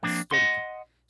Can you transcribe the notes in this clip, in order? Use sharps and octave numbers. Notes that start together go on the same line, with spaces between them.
F3 A#3 C4 D4
D#5 F#5 C6